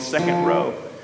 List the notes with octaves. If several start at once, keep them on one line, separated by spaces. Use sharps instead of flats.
F3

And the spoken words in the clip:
second row.